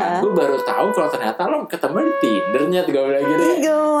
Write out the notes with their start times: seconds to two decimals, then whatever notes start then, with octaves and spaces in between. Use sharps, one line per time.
0.22 B4
1.93 C#5
3.21 B4